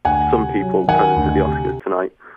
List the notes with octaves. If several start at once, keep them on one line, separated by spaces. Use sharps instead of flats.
D2 F#5 G#5
C3
F#3
D#3 F#5 G#5
D2
C3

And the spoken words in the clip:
some people present at the Oscars tonight